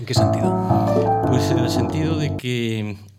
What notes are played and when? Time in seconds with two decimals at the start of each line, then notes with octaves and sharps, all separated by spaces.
0.16 A1 E5
0.43 F#3
0.69 A1
0.87 D5
0.96 A3
1.06 G5
1.23 G1
1.50 E3
1.76 F#2
2.03 G1